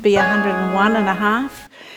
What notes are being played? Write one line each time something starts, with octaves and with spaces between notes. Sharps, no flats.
E3 G#3 C#4 G#4 C#5 D5 F#5 G#5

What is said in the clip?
be 101 and a half.